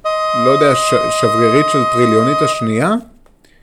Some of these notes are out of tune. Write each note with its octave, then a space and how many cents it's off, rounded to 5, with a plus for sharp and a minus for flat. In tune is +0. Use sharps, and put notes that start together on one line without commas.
D#5 +15 C6 +0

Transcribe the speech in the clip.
לא יודע, ש... שברירית של טריליונית השנייה,